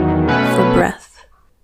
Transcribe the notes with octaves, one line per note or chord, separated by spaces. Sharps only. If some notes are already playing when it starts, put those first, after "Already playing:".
Already playing: E2 D#3 F#3
B2 A3 C#4 B4